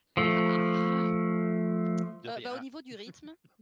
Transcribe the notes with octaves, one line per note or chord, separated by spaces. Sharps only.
F3 A3